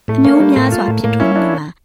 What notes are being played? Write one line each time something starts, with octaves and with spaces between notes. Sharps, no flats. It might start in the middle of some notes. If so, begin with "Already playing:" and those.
A2 A3
A#3 C#4
G3 A#3
A2 A3
F4
A2
A2 A#3
C#4 E4
D4 E4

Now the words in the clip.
အမျိုးများစွာဖြစ်ထွန်းမိမှာ